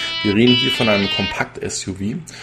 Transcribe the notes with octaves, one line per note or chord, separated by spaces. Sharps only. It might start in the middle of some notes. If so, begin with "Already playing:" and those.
Already playing: E4
E4
D4
D#4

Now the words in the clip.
wir reden hier von einem Kompakt-SUV